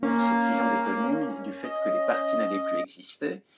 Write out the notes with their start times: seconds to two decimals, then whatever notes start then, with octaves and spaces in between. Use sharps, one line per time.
0.03 A#3 C#4
1.64 D#5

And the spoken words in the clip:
cette fusion des communes, du fait que les partis n'allaient plus exister.